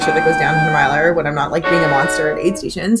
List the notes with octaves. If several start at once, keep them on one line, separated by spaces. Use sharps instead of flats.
A2 D3 D#3 G5
D#4 F#4 A4 C#5